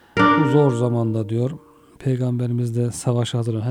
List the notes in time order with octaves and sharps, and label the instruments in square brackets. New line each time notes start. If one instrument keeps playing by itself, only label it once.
[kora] D4 A#4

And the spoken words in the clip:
Bu zor zamanda diyor. Peygamberimiz de savaşa hazırlanıyor.